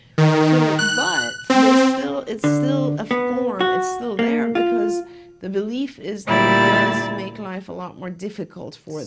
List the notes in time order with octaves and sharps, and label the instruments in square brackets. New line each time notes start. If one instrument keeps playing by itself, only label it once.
[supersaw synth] D#3
F#6
C4
[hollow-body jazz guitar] D3
B3
F#4
A#3
F4
[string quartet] D2 A#2 G3 E4 D5 A6